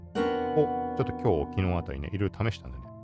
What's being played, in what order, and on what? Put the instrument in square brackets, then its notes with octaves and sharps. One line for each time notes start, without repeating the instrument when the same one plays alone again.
[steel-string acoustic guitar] B3 C4 D4 F#4 A#4 F#5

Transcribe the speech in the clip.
を、ちょっと今日、昨日あたりね、いろいろ試したんだね。